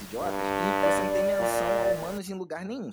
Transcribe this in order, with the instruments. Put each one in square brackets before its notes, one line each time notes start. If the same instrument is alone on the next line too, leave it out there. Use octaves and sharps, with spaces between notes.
[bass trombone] G2
[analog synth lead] D5
[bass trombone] A#2